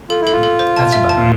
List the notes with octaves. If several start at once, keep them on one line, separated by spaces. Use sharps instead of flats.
F4 A4
E4
A4
F4
A4
C5
A5
E5
A5